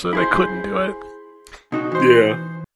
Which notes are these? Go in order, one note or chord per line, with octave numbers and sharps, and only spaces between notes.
E4 G#4 C5
B2 D#4 F#4
E3 C5